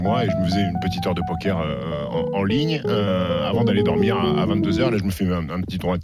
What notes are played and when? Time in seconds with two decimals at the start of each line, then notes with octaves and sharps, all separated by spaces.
0.05 A2 E3 G#3 F5
0.28 E5
0.52 F5
0.75 A2 F3 A3 F#5
0.98 G5
1.22 F#5
1.45 A2 F3 A3 E5
1.68 C#5
1.92 D5
2.14 D#3 F#3 A#3 B4
2.50 A4
2.84 A2 F#3 A3 G#4
3.08 C#5
3.30 C5
3.53 A#2 G3 A#3 A#4
3.77 G#4
3.95 G#4
4.01 G4
4.23 D3 F3 A3 F#4
4.47 E4
4.62 D#4
4.70 E4
4.82 F4